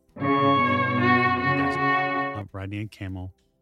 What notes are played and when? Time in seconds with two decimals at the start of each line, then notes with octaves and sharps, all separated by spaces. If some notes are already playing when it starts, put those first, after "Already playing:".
0.21 C#3 C#5
0.60 B2
1.00 F#4
1.39 C#3 F#4
1.77 C#3 F#4